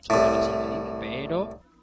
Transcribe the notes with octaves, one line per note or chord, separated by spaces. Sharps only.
C2 A2